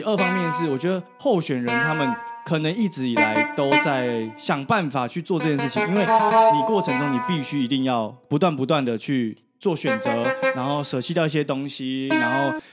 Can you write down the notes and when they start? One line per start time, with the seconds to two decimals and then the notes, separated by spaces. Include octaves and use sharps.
0.18 B3
1.68 A#3
3.17 D4
3.35 D4
3.72 D4
5.40 B3
5.59 A#3
5.76 G#3
5.96 A#3
6.07 A3
6.19 G#3
6.31 A3
6.88 B3
9.87 C4
10.05 C#4
10.24 C4
10.42 C4
12.10 D#4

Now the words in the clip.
二方面是，我觉得候选人他们可能一直以来都在想办法去做这件事情，因为你过程中你必须一定要不断不断的去做选择，然后舍弃掉一些东西，然后